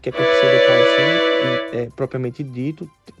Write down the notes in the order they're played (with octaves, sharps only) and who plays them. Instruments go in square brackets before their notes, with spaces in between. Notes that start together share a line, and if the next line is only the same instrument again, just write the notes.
[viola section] E4 B4 C#5 D5